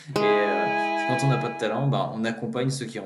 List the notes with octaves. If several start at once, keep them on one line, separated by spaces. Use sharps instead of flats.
G#3 E4 G#5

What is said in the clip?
et euh, c'est quand on n'a pas de talent, bah, on accompagne ceux qui en